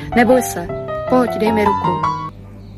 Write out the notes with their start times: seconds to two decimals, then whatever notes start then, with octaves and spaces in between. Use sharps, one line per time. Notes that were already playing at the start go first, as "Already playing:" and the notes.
Already playing: D3 E3
0.12 E5 F#5
0.27 G#5
0.31 G3 F5 G5
0.69 C3 E5
0.88 D#5
1.07 F3 E5
1.27 E5 F#5
1.46 F#2 G#5 A#5
1.65 A5 B5
1.84 D#3 A#5 C6
2.03 B5 C#6